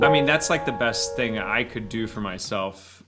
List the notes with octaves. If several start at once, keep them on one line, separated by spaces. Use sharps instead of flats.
A#4 C#5 G#5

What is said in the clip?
I mean that's like the best thing I could do for myself.